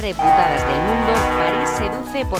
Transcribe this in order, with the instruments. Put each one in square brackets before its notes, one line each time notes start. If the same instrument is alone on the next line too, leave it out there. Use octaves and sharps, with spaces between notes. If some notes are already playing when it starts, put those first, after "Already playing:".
[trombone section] B2 D#3 [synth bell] G5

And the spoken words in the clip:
reputadas del mundo, París seduce por